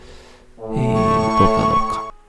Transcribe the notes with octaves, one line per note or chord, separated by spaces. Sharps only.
A2
C#6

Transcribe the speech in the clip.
えー、どうかどうか、